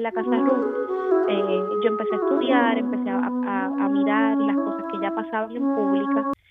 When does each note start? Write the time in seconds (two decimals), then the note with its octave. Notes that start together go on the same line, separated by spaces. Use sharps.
0.12 F#4
0.25 B3
0.37 C#4
0.49 B4
0.62 G#4
0.87 F#4
1.11 E4
1.24 G#4
1.36 G#4
1.48 G#4
2.10 F#4
2.22 E4
2.35 E4
2.42 B3
2.48 C#4
2.60 B3
3.59 C#4
4.58 E4
5.56 C#4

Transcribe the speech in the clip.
la Casa Ruth. Eh, yo empecé a estudiar, empecé a, mirar las cosas que ya pasaban en pública